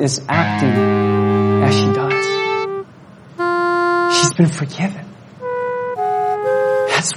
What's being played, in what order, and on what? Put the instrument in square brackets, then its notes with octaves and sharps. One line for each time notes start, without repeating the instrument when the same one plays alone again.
[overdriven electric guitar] G#2
[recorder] G4
[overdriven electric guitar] A4
[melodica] F4
[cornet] B4
[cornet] G#4 [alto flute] F#5
[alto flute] C5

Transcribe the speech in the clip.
is acting as she does. She's been forgiven. That's